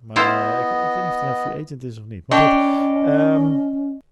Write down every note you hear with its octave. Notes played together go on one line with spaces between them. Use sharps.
B3 E4 F4 C5 D#5
C#4 D4 C#5 D#5 G5 B5